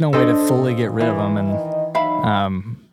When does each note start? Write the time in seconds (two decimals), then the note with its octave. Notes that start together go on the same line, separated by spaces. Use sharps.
0.13 D4 A4 A#4 C5 D5 D#5
0.53 A#2
1.01 E3
1.49 D#3 D#5
1.95 F#3 D#4 E5 F5 B5